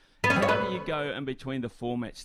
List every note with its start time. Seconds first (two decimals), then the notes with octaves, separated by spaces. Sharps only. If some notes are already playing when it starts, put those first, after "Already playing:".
0.24 B3
0.30 C#4
0.36 C4
0.42 C#5
0.49 B4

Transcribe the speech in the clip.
How do you go in between the formats?